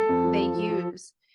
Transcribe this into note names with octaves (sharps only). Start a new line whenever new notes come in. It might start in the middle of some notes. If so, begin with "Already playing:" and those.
Already playing: A4 A5
F2
F3
F3
F3
F3